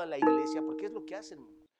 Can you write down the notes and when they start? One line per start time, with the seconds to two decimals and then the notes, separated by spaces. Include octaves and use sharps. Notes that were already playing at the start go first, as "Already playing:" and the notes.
0.22 D#4 A#4